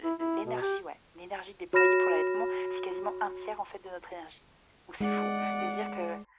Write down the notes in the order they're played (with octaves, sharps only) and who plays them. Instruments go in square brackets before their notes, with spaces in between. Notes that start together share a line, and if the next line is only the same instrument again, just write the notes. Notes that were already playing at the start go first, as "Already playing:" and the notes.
[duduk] E4
E4
B2
G4
[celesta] F#4 C#5 B5 F6 A#6 E7
[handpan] G#3 [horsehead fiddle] D5 F#5